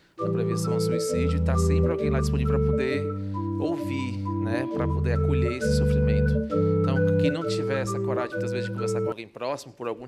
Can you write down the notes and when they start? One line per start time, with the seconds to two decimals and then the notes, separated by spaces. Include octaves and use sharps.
0.19 A2 E3 G3 G4
0.65 A4
1.10 E2 E3 G3
1.55 G4
1.99 D2 D3 G3
2.46 A4
2.90 G2 G3
3.35 E4
3.80 G2 G3
4.27 E4
4.72 E2 D3 G3
5.16 A4
5.61 D2 D3 G3 B4
6.51 G2 E3 G3 A4
6.97 B4
7.42 A2 G3 A4
7.88 G4
8.33 A2 G3 B4
8.78 A4